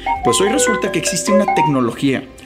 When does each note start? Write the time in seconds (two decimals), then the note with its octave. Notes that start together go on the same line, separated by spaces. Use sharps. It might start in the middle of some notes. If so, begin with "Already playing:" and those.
0.06 G5 A#5
0.22 F#5
0.27 F#4
0.36 A#4
0.47 G5
0.52 B4
0.67 F#4
0.87 D5
1.07 D5
1.27 F#4 C#5
1.48 G5
1.57 A#5